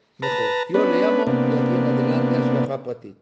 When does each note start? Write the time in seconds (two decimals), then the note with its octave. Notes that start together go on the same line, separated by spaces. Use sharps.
0.22 B4 A5 A#5
0.74 B3 C#4 D4 B4
1.27 C3 A#3 B3 D4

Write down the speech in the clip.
mejor. Yo le llamo de aquí en adelante Ashgaha Pratit.